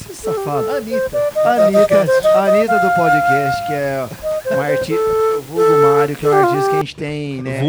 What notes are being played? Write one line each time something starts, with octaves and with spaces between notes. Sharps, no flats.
A4
G4
A4
C5
D5
D#5
D#5
D#5
D5
C5
D#5
D#5
F5
D#5
C5
C5
A4
A4
A4
G4
F4
G4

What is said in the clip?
Esse safado. Anitta. do Anitta. Anitta do podcast, que é um artista, o Vulgo Mário, que é um artista que a gente tem, né?